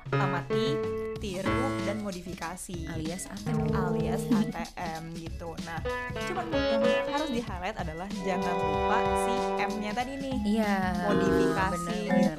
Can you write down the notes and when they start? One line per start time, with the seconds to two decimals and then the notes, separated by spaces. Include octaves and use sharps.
0.13 C#3
0.50 A3
1.46 A2
3.46 D#3 A3
5.85 B3
6.16 A3
6.35 A#2
6.52 G#3 C#4
6.81 A2 B3
7.07 D4
8.19 G3 B4 F#5
10.31 G#3
11.09 C4 D#4 F#4 G4 A#4
11.49 D#6
12.06 F#3 G#3 B3 C5 C#5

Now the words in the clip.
amati tiru dan modifikasi. Alias ATM alias ATM gitu. Nah cuman yang harus di highlight adalah jangan lupa si M-nya tadi nih iya modifikasi bener-bener.